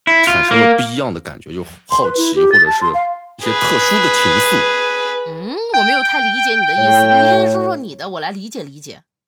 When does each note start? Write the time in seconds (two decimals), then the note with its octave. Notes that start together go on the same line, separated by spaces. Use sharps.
0.07 E4
0.27 F4
0.51 A#3
1.91 C6
2.04 B4
2.17 E4
2.36 G4
2.52 A6
2.66 A5
2.81 C6
2.94 F5
3.44 G#4 B4
5.74 G5
6.78 A2 C#5